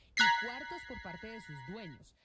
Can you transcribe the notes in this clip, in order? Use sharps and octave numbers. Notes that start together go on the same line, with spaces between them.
A#5 F#6 G#6 B6 C7